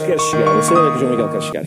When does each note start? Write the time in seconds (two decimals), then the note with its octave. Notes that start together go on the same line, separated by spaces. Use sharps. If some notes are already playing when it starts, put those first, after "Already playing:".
Already playing: D#3
0.11 D#3
0.19 C#6
0.33 D#3
0.46 C#6
0.54 A#3
0.68 C#6
0.75 D#3 D#6
0.97 D#3
1.18 D#3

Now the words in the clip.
quer chegar. Eu sei onde é que o João Miguel quer chegar.